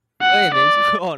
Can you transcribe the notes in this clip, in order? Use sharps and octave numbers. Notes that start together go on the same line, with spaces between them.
F#5
D5